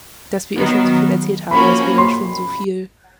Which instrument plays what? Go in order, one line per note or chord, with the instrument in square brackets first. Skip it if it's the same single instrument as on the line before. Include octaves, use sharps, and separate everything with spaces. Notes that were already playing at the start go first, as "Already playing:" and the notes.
[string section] D#3 F#3 B3
[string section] F3 A#3 C#4 F#4 [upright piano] B5
[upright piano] C6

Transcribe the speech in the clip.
dass wir ihr schon so viel erzählt haben, dass wir schon so viel